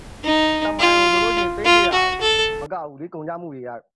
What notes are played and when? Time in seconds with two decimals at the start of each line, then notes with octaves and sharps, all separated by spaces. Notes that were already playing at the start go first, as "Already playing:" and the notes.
0.24 D#4
0.80 F4
1.65 F4
1.93 F#4
2.21 A4